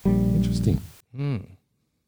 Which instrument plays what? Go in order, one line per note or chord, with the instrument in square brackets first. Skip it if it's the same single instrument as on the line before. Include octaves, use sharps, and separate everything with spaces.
[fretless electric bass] A#1 G3